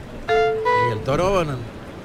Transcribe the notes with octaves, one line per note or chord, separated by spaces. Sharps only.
A4 F5
B4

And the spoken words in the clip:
Y el toro